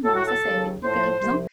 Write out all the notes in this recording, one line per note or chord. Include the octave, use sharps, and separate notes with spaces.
A2 F#3 A4
F#4
A4
D#2 C#3 F#3
A2 F3 C5
C2 C3 F3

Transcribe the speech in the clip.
Donc ça, ça a été hyper bien.